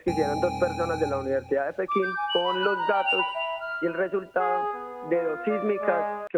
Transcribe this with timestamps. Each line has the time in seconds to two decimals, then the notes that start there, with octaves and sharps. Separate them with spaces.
0.08 F1 F2 B2 G3 G5 G#5
1.89 D6
2.03 G6
2.17 G#5
2.29 F#7
2.44 B5
2.61 F#6
2.79 A#5
2.92 G5
3.06 F7
3.19 B5
3.35 E5
3.61 F6
4.39 G#4
4.73 B3
5.13 F4
5.50 D5
5.82 G#3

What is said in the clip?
que hicieron dos personas de la Universidad de Pekín con los datos y el resultado de dos sísmicas que